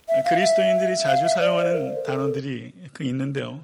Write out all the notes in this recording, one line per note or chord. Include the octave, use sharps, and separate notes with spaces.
E5
F5
E5
F5
E5
D5
C5
A#4
A4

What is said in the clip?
그리스도인들이 자주 사용하는 단어들이 그 있는데요.